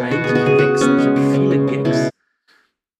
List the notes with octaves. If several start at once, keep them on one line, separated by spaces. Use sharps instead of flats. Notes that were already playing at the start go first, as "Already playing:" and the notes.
Already playing: B2
B3 F#4
G#4
B3
F#4
C#3 G#4
C#3 F#4
B3 C#4
G#3
C#3
C#3
C#3
C#3
B2 E4